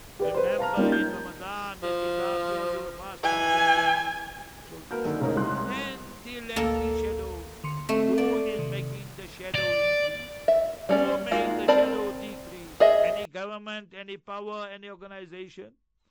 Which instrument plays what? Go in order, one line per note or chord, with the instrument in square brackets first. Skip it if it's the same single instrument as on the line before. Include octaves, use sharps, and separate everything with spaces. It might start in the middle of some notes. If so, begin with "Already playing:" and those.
[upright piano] G4 B4 D5
B4 C5
F5 A5 A#5 F6
G3 A#3 C#4 D#4 F4
G6
[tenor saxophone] F3
[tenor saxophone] E3 [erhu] G#5
[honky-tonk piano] A#3 G6 [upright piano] F#4 A#4 B4
[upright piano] F#2 D3 D#3
[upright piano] F1 G#2 D#4 [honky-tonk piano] C#3 C#4 A#4
[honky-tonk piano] C2 C6 F#6
[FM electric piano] A1 D2 [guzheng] A#3 A4
[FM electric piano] D3 C6 C#7
[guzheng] A3 [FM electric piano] C4
[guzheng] D5
[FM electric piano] C3 D#3
[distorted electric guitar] D5
[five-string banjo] E5
G3 C#4 D5
G#3 A#3 D#4 F4 F#4
C4 A#4 D5 A5 B5
G#4 D#5 E5